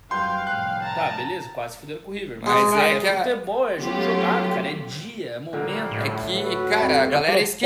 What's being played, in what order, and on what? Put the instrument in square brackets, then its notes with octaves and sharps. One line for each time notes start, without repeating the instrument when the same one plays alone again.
[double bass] F#2 G3 [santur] B4 G5 [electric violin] F5 [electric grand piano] C6
[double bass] F1 A2 [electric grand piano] F#6
[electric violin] A5 A#5
[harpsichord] G#3
[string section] F#3 A3 B3 C#4 F4 G4
[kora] A#2 D3 [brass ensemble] F3 G3 A#3
[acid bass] A2
[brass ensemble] F#4 B4 [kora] A4
[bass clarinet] F2 [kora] G3 D5